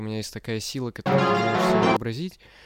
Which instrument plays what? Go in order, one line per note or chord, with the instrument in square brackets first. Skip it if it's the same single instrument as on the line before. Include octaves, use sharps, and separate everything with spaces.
[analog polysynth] C#3 F#3 G3
F4 G#4
F5 A#6
E3 F#3 A3
A#2 E3 C4 G5